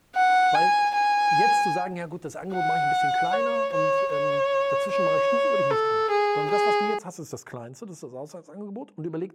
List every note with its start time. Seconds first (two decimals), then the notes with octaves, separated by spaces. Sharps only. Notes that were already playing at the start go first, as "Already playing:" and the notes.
0.16 F#5
0.55 G#5
0.95 G#5
2.53 F#5
3.33 C#5
3.73 C#5
4.13 C#5
4.92 C#5
5.71 A4
6.10 G#4
6.50 G#4